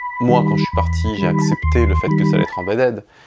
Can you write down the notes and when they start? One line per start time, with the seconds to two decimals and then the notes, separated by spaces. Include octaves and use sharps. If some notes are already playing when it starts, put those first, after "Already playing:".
Already playing: B5
0.29 D#3 G3
0.73 E2
1.18 D#3 G3
1.42 A5
1.51 B5
1.62 D#2 C6
2.07 D#3 G3 B5
2.46 A5
2.52 B5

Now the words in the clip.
Moi, quand je suis parti, j'ai accepté le fait que ça allait être embedded.